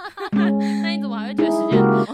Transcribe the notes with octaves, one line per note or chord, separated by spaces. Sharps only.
G#3 C#4
D#4 E4 G#4
C#3 G#3 A#3 F#4 G4 A#4